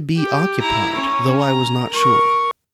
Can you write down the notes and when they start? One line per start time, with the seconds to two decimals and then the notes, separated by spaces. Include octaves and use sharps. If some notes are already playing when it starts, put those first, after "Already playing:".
0.17 G4
0.61 E4 A#5
0.95 C#4 C#5
1.38 A#5
1.89 A#4 C#6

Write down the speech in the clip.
be occupied, though I was not sure.